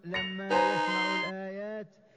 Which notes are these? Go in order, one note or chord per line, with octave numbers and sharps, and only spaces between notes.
A#6 C#7 F7
D#4 B4 C5 G#5 A#5
C6